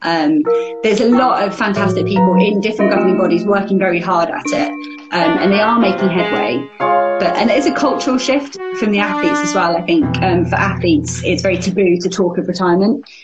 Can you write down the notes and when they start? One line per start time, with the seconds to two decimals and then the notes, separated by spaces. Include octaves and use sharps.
0.45 E4 A#4 F5
1.12 E4 G5 C#6 E6
1.76 A2 F3 F#4 G#4 C#5 E5
2.16 F#3 B4 F5 A#5
2.79 G3 C#4 F4 D#5 E5 A#6
2.96 A3 F4 G4 D#5 E7
4.45 D4 D7
5.22 D4
5.36 F2 F#4
5.50 A2 D3 A3 A#3 G4
5.79 G2 B2 C4 F4
5.98 C3 E3
6.18 G#3
6.80 G#3 F4 C#5 F5
8.57 F#4
8.97 D4
10.02 F2 B2 D3 E3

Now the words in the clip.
Um, there's a lot of fantastic people in different governing bodies working very hard at it, um, and they are making headway. But and it's a cultural shift from the athletes as well. I think um, for athletes, it's very taboo to talk of retirement.